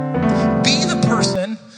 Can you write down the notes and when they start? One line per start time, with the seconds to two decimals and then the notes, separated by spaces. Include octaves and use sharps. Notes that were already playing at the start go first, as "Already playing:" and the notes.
Already playing: D3 C4
0.14 F2 B3
0.23 A3
0.31 G3
0.39 A3
0.49 F2
0.83 F3
1.07 A3
1.18 C3 G3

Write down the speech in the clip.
Be the person